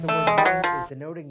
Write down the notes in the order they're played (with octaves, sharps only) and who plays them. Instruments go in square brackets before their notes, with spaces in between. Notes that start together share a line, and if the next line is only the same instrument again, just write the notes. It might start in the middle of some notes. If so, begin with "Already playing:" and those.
Already playing: [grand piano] E3
[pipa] A3
G#3
G3
F#3
F3